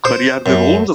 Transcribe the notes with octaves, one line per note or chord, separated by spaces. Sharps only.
C5
F#2